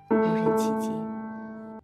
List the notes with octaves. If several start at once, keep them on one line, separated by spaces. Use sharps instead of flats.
A3
A3